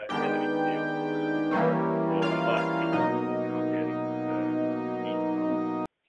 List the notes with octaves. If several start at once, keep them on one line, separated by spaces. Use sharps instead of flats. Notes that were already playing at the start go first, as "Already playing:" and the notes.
D#3 G#3 B3 D4 G4 G5
E3 G3 A#3 C#4
F4 F5
F4 F5
B2 F#3 A#3 D#4 D#5